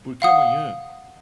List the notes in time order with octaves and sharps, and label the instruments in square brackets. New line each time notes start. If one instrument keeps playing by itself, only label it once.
[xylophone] F5 F#5 D#6